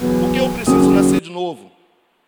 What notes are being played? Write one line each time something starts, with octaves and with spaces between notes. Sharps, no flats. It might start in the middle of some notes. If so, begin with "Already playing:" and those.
Already playing: E2 B2 F#3 B3
D#2 C#3 F#3 C#4 D#6